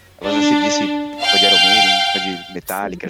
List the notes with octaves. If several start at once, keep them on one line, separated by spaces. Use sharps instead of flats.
D4
F5 G5